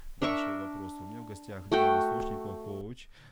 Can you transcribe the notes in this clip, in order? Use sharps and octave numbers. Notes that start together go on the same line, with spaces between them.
D4 A#4 E5 C#6
A3 F#4 G5